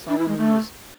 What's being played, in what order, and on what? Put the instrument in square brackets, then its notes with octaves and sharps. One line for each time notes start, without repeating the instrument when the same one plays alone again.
[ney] D4
E4
G#3
A3